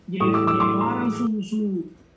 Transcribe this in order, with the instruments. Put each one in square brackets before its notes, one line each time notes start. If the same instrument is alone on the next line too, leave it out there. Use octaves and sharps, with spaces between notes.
[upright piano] A2 C#6 D#6
E3 G3
D6 E6
D6 E6
C6 D6
A#5 C6
A2 E3 G#3